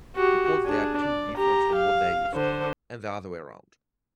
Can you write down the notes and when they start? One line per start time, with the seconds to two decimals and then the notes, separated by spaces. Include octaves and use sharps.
0.16 F#4 G4
0.64 D4 G#4
1.01 D5
1.37 G4 A#5
1.76 F5
2.34 D3 C5